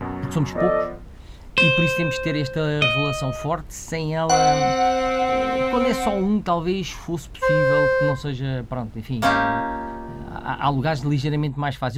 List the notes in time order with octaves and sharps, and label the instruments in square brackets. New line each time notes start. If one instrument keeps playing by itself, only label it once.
[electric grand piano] F#2 B2 F#3
[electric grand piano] F3 B3 [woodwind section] A4 D5 D#5
[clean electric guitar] C5
D#5
[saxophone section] C4 [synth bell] F#5
[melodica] C5
[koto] A#3 C#4 D#4 F4 G4